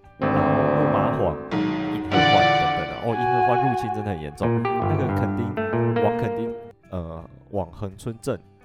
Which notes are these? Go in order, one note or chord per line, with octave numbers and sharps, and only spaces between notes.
G#1 D2 C4
B1 G#2 D#3
A#1 D3 E3 D5 F#5
F#4 G#5
A#2
G4
G1
G2
A3
A#2
A#3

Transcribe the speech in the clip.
然后木麻黄、银河欢等等的哦，银河欢入侵真的很严重。那个垦丁往垦丁呃往恒村镇